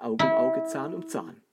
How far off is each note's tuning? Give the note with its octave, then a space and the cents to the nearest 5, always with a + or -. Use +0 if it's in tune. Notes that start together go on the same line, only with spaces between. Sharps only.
E4 -25